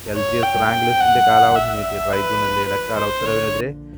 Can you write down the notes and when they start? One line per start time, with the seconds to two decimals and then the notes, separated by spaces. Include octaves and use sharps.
0.15 C#5
0.43 G5
0.72 G5
1.00 F#5
1.56 E5
2.13 B4
2.69 B4
2.97 C5
3.26 C#5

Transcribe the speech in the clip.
എൽ ജി എസ് റാങ്ക് ലിസ്റ്റിന്റെ കാലാവധി നീട്ടി ട്രൈബ്യൂണലിന്റെ ഇടക്കാല ഉത്തരവിനെതിരെ